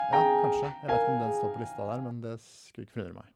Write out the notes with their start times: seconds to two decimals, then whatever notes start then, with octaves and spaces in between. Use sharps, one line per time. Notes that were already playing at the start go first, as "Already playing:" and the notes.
Already playing: F5 G#5
0.13 G#4 G5 A#5
0.88 A#4 F5 G#5
1.26 G#4